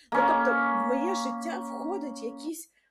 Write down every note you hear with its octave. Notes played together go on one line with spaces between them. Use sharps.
A#3 C#4